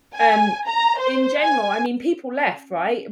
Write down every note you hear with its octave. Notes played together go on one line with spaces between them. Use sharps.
G#5
A#5
C5
G#5